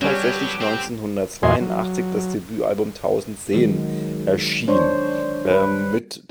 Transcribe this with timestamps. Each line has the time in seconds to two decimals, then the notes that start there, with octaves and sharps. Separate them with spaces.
0.02 A2 F#3 G3 B3 C#4 G4
0.61 C4
1.43 E2 A#2 F#4 D#5 G#5 C6
1.61 F#3
3.53 D#3 F#3 G#3 D#4
4.68 D4 C5 C#5
5.51 B4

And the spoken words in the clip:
tatsächlich tatsächlich 1982 das Debütalbum 1000 Seen erschien, ähm, mit